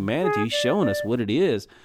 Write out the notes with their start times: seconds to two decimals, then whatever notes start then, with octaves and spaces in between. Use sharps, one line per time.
0.22 G#4
0.52 D5
0.81 D5